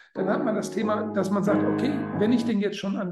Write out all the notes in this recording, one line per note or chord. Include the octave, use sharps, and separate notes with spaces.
D#3 F#3 C#4 F#4 A4
G#2 F#3 A3 E4 G#4
G#1 G#2 D#3 G#3
A1 A2 E3